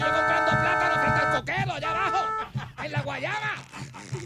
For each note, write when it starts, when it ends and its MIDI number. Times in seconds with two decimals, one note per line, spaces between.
0.01 1.37 63
0.01 1.37 69
0.01 1.37 78
0.01 1.37 81
1.84 2.42 69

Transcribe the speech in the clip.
Yo comprando plátanos frente al coquero, allá abajo, en la Guayaba.